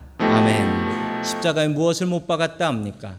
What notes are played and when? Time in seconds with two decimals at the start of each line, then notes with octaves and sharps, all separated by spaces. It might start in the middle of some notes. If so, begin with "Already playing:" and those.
0.19 B2 F3 A3 D#4 G4